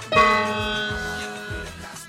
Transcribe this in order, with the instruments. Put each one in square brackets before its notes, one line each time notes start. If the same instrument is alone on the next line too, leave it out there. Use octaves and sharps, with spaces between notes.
[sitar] G#3 D#5